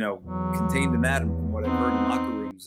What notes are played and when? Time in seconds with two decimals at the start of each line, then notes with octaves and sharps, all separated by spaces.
0.21 E2 F#3
1.64 B3 C4 D#4